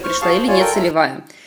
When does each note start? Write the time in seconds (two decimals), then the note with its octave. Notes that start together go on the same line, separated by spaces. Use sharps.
0.04 C5 C#6 F6
0.21 F#4 G#4 F5 A5 C#6
0.36 C5
0.48 F4 C#5 D5 G#5
0.60 A4 A#4 G5
0.75 E5